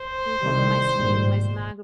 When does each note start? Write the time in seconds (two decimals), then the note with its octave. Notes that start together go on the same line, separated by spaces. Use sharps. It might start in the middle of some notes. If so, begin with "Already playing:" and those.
Already playing: C5
0.42 C2 C3 D#3 G3
0.94 A#1 G#2 G3